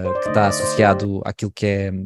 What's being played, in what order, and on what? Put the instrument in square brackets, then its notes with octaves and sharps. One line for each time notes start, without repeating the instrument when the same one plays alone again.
[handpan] C5
D5
D3 A3 D#4 D#5
D5
C5
G4